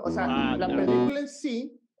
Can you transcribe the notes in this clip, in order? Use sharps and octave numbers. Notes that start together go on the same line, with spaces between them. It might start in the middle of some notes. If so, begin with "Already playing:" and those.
E2
A#1
C#2
B2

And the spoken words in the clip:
O sea, la película en sí